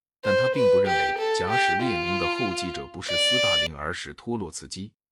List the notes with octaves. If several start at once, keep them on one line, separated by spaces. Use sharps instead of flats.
C5
B4
G4
A4
G4
F4
D5